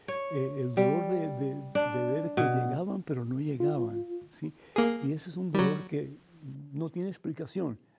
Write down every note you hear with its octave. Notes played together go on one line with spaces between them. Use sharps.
C#5
G3
D4
B2
F4
A#3 G#4
F#3 G3